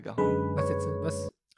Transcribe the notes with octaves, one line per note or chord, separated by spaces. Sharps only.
F#2 D3 G#3 B4
C#5